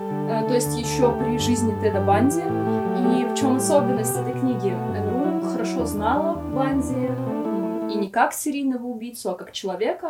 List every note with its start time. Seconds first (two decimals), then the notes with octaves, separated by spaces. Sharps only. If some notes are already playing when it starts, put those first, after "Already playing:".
Already playing: G3 A4
0.10 D3
0.29 A3
0.47 D3
0.66 D2
0.83 D2 A4
1.02 A3 G4
1.20 D2 A4
1.39 G2
1.57 G2
1.75 G2
1.93 G2 G4
2.12 E3
2.31 E3
2.49 A2
2.67 A3
2.85 F#3
3.04 A3 G4
3.22 A3
3.41 A2
3.58 G3
3.78 B2
3.96 B2
4.15 B2 F#4
4.33 B2
4.51 B2
4.70 A3
4.88 G2
5.07 F#3
5.18 D4
5.24 F#3 E4
5.42 F#3
5.61 F#3
5.79 E2 D4
5.97 E2
6.16 G3
6.34 E2
6.53 D3
6.72 E2
6.89 B2
7.03 B2 C4
7.18 C4
7.27 A3 D4
7.45 A3 E4
7.63 A3
7.82 A3